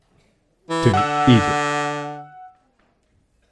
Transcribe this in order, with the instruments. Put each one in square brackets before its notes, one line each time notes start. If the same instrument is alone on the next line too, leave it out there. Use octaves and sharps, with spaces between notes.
[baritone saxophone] E3
[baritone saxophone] D3 [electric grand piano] F#5 E6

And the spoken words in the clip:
to Egypt.